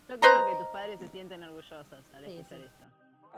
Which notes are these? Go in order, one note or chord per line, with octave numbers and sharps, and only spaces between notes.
B4 C5 D#5 A#5